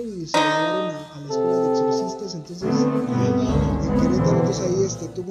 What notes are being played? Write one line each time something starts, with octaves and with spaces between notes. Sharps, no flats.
D3 D#4
C3 A4
D3 D#3 A3 B3 C4
G2 B2 B3 C4
G1 C#2 A#2 D3 D#3 C#4
F#1 F2 G#3 B3 C4
B1 B2 D3 E3 C4
A#2